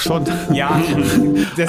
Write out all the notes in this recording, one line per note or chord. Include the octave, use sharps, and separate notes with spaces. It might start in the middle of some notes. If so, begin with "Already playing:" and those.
F3
F3
F3
F3
G2
D3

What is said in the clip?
schon. Ja, das